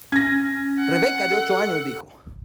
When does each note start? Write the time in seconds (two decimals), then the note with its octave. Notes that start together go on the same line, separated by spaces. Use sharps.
0.12 C#4 G#6 A#6
0.80 F#5
1.32 A4